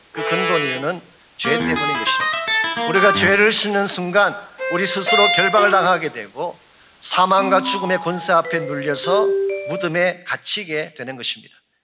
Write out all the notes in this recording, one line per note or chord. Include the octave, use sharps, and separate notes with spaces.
E3 A4
A#3
E2
G#4
E4
C5
D#5
E5
A4
E4
A#3
G4
G2
C5
F5
F#4
C#6
C4
B5
G#5
B4
C5
G4
D5